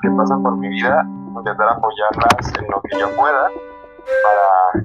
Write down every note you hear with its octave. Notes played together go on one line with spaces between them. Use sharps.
G3 C#4
D4 B4
C5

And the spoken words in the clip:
que pasan por mi vida, intentar apoyarlas en lo que yo pueda para